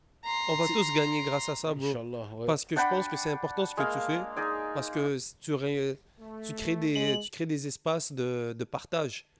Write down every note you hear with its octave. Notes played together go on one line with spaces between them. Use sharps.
A#5 C6
D4 F#5 G5 B5
G#3 A#3 F5
D#4 G#4 D5
A3
G#3 F#7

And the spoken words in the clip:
on va tous gagner grâce à ça bro. Parce que je pense que c'est important ce que tu fais parce que tu tu crées des tu crées des espaces de, de partage.